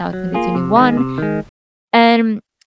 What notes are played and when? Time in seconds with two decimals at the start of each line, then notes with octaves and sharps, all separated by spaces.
0.13 F#3
0.34 A#3 F4 G#4
0.55 C3
0.76 D#3 G#3
0.97 C3
1.18 D#3 G#3